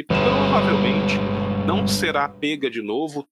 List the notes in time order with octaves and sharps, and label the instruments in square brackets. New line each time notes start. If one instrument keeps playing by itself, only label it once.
[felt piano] G1 E7 [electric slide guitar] G2 B2 G#3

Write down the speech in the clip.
e provavelmente não será pega de novo